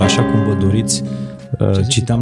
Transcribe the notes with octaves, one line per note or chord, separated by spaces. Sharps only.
C2 G#2 G#3 C#4 G4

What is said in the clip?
așa cum vă doriți, uh, să citeam